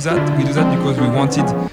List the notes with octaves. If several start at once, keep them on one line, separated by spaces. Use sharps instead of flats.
F4
D3 D4 E4
F3 G#3 C4 D4
D3 C4 D4
B3 C#4
F3 G#3 B3 C#4